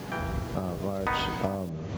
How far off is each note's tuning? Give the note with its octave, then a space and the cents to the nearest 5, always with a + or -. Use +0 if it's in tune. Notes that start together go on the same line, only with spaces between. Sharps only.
E3 -5 A#3 -20 G5 +0
D#3 -20 B3 +0 D#4 +0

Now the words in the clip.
Uh, Raj, um,